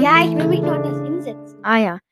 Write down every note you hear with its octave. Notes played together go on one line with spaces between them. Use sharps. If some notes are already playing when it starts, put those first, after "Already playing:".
Already playing: E3
A3
C#3
D4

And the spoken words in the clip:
Ja, ich will mich nur anders hinsetzen. Ah ja.